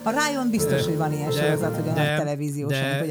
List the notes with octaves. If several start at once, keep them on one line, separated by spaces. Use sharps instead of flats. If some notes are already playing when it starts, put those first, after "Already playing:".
Already playing: D#3 A#3 D4 C5 D5
A#4
F2 D3 A3 D4 A4
A#4
A4 C5
A#4 D5
A#2 G3 A#3 D4 D5 F5
D#5 G5
D5 F5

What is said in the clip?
Igen, a Rájon biztos, hogy van ilyen de, sorozat, hogy a de, televíziós, de, vagy